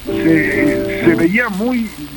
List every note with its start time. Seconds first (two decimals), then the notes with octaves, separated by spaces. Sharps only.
0.07 A2 G3 D4
0.54 A2 G3 D4
1.01 B2 A3 E4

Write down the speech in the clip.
se, se veía muy